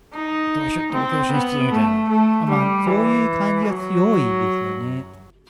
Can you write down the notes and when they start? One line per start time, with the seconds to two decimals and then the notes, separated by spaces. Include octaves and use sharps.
0.13 D#4
0.92 C4
1.32 B3
1.71 A3
2.09 A3
2.49 G3
2.87 E3
3.66 F#3